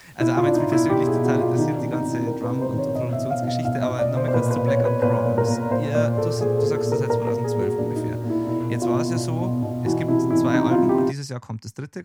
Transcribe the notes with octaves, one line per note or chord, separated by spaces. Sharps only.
B2 E4
F4
B2 D4
D#4
B2
E4
B2 G4
G#4
B2
F#4
B2
F4
D#3 D#4
D4
C3
D#4
C3
E4
C3 A#4
B4
C3
C5
D#3
C#5
B2 D#5
E5
B2
F5
B2
F5
B2 F5
D#5
B2
D5
B2
C5
C5
A#2 B4
B4
A#2
C#5
A#2 B4
A#2 B4
A#2
A#4
A#2
A#2 C5
A#2 D5
A#2 A4
A#2 G#4
A4
A#2
A4
A#2
A#4
A#2 A#4
A#4
A#2
G#4
A#2 F#4
A#2 D4
D#4
A#2
A#2
E4
B2 E4
B2
F4
B2
B2
B2
B2
E3 F#4
C3 E4
E3 E4
C3 D#4
F4
C3
G4